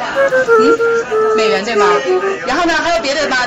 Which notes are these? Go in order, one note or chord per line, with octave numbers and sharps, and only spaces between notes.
C#5
C5
A#4
A4
A#4
A#4
A4
G#4
F#4
G4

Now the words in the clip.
嗯，美元对吗？然后呢，还有别的吗？